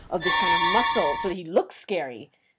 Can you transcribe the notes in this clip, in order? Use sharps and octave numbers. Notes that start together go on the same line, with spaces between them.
A#5 C#6 D6 A6 B6